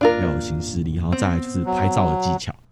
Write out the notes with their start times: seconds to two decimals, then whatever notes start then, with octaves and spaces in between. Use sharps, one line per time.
0.01 D1 G1 A#3 D4 F4 A#4
1.12 B3 C4
1.66 F#3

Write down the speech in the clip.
要有形式力，然后再来就是拍照的技巧。